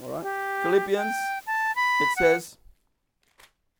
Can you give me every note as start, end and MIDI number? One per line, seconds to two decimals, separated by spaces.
0.23 0.85 67
0.97 1.39 79
1.47 1.74 81
1.76 2.13 83
2.17 2.36 78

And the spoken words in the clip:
All right. Philippians, it says,